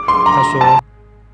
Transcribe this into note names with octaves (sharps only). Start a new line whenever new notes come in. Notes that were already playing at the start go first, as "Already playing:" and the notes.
Already playing: D6
C6
A#5
A5